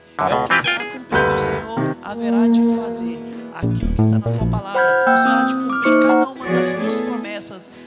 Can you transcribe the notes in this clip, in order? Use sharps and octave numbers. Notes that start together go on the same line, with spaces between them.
F#2 D3
C#2 B2
E3 C4 F4 G4 B4
F4 G5 G#5
G#4
F#1 D2 G3 A3 B4 G6
C3 D#3
A#3
A#1
D#1
A2
A#2
A#1
C5 F#5 B5 F6 G6 G#6
A#3 G5 E6 G6
C4 D#6
D6 F6
A#3 D#4 C5 C#6 F6 C#7
F#5 A#5
F3 B3 F#4 G#4 C#5 D5
A3 B3 G#4 A4